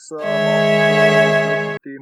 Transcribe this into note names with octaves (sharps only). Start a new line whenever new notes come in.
D#3 G#3 G#4 C#5 E5